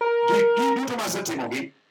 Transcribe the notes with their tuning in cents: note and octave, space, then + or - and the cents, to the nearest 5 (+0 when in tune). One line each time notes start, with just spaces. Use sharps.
A#4 +15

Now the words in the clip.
gik gi duto masetimogi